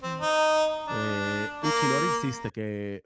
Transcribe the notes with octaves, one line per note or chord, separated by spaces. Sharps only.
C4
D#4
D4
A#3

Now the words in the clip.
Mm. Eh, Uchilor insiste que